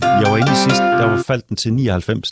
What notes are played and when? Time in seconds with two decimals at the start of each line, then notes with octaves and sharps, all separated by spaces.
0.02 C3 F4 F5
0.25 G4 G5
0.42 F5
0.46 G3 C4 G4 G5
0.69 F4 F5
0.92 C3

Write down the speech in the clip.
jeg var inde i sidst, der var faldt den til 99.